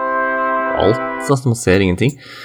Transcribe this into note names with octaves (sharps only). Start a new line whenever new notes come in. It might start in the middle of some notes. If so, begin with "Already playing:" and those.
Already playing: C4 E4 G4 C5
B4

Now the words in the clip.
alt. Altså, man ser ingenting.